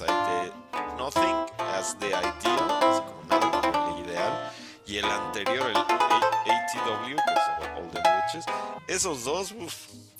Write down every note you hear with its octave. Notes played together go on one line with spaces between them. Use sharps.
D4 F4
D3 G#3 B3
C4 E4
C3 F3 A3
C4
D4
D4 F4
D3 G#3 B3 F4
E4
D4
C4 E4
B2 G#3 B3 C4 E4
E4 G#4
D4 F4
C4 E4
D4
D3 F3 A3
D3 F3 G#3 B3
C4
D4
D4 F4
B2 A3 F4 A4
G#4 B4
G#4 B4
A4 C5
A5
F5 A5
D3 F3 G#3 B3
G#5
F5
E5 G#5
D3 G#3 B3
F5
E5 G#5
C3 G#3 B3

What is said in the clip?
I Did, Nothing as the Ideal, así como nada como el ideal, y el anterior, el A- ATW, que es All Them Witches. Esos dos, uf,